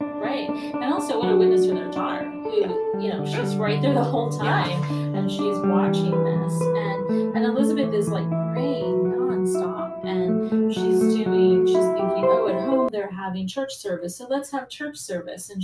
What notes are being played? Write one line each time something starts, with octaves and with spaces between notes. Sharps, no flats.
D4
D4
D4
D4
D4
F#3
D4
D4
D4
D4
A4
A4
G3
D3
G3
D3
B3
D3
D3
D3
D4
G3
D4
G3
E3
B4
E3
B4
B4
A3
A3
A3
E3
E3
E4
B4
F#3
F#3
F#3
E4
E4
F#3
A3
A3
F#3
A3
F#3
F#3
E4
G4
C5
E4
C5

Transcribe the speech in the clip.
Right. and also what a witness for their daughter who Yeah. you know she's right there the whole Yeah. time and she's watching this and and elizabeth is like praying nonstop and she's doing she's thinking oh at home they're having church service so let's have church service and